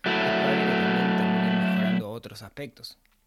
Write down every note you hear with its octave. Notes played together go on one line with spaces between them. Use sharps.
F#3 A3 E4